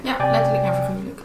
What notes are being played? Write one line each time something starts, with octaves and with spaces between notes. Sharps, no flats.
C3 D5 G5 G#5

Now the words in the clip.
Ja, letterlijk en figuurlijk.